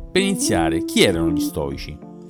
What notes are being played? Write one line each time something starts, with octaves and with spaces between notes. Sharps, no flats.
B3
D4
E4
E4
D4